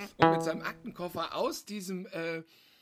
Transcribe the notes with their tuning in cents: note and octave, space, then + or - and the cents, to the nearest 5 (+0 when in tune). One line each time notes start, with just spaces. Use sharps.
E3 -15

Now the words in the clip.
und mit seinem Aktenkoffer aus diesem äh,